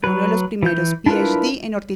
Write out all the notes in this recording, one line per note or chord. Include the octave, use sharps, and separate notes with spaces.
F#3 B4
E3 G6
D4 E4 F4 A#4 B4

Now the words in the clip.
Fue uno de los primeros PhD en